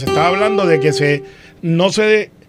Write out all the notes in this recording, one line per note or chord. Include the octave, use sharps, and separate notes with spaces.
G4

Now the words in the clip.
se estaba hablando de que se no se